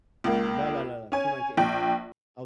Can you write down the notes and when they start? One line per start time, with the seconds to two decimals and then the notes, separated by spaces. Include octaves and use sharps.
0.24 C#2 A#3
1.12 C#4 G#5
1.57 A#1 G5